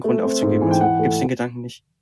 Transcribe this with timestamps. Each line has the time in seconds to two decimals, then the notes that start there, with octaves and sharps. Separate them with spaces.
0.04 A3
0.23 C4
0.42 G#2
0.61 E3
0.71 G5
0.80 E3 F#5
0.99 A3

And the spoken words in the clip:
Grund aufzugeben. Also gibt es den Gedanken nicht.